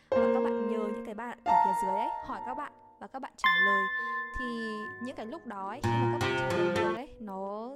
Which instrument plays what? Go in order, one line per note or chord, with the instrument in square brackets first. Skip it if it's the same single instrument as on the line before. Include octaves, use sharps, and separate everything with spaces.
[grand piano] A#3 C5
F5 A5 A#5
[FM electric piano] C6 A6
[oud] A#2
C3
F3
A3